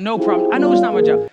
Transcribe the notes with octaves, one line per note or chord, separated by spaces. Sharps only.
C4 E4 F4 G4 G#4
G3 B3 C#4 F4
A1 A#3 G#4